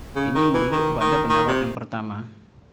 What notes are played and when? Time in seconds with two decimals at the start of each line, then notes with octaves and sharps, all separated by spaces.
0.16 C#3
0.35 D#3
0.54 E3
0.72 D#3
1.01 D#3
1.29 D#3
1.48 C3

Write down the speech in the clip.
Ini merujuk kepada pendapat yang pertama